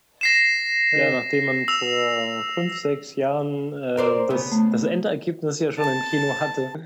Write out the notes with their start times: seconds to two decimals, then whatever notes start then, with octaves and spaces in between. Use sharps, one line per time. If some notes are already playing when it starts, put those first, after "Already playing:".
0.21 A#6 C7 E7
1.68 E6 F7
3.97 A#4 C5 D5
4.30 C#3 B3
4.52 A3
5.79 A5